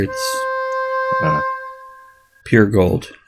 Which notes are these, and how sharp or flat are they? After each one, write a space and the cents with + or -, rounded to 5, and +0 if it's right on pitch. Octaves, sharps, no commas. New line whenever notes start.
C5 +5